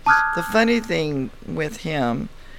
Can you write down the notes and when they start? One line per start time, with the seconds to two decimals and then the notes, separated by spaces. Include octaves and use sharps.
0.06 A5 D6 D#6 F6 F#6 G#6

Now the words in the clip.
the funny thing with him